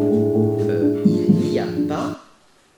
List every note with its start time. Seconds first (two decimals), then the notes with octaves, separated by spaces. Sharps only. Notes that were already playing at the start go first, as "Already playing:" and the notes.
Already playing: A2 G#3 D4
0.11 A2
0.35 A2
0.58 G#3
0.82 D4
1.05 F3
1.29 F3
1.52 A3
1.77 D4